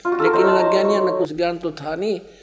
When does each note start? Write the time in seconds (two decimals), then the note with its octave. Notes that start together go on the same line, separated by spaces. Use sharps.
0.05 F4
0.12 F#4
0.20 A4
0.26 A#4
0.33 F#3 A3 D#4 C5
0.47 A5
0.59 A#5
0.85 C#5